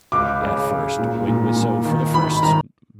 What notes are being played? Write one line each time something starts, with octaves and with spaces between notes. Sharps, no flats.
C#2 D6
C#3
C#3
A#2
A#2
A#2
D#3
D#3 B5
D#3 A#5